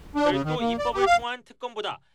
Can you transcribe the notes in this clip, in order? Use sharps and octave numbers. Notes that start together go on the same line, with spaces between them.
D4
C#3
D#3
A#3
D5
G4
F5